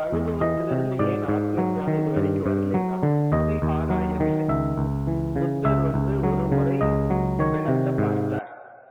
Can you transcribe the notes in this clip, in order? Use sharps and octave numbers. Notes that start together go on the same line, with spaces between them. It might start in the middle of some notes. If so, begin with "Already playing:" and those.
Already playing: D#5
E2
E3 D#5
C3
G#2 D5
G#2
F#3
D#3
G2
G2
F#3
D3
D#2 D#5
D#2
F#3
D#3
C#2 E5
C#2
E3
C#3
C#2 E5
C#2
F#3
C#3
C#2 D#5
F#3
D#3 C#5
C3
G#2